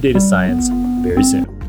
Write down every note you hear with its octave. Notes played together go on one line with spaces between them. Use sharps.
G3
F#3
B3
C4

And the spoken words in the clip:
Data Science very soon.